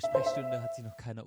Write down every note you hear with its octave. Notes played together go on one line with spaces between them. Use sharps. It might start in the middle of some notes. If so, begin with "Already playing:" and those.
E5
C5
E5